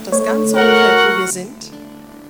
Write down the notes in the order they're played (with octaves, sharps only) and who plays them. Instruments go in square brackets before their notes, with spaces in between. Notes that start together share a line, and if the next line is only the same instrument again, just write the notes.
[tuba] A3 [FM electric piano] C#5
[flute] F#4 [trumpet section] A#4 F#5